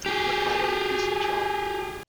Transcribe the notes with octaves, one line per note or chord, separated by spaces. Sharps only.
G4 G#4